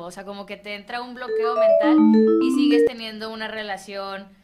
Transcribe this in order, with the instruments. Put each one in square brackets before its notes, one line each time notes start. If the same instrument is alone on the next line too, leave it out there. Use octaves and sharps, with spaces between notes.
[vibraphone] A4
D6
E5
D5
D#4
A3
A4
E4
C4
D4
A#4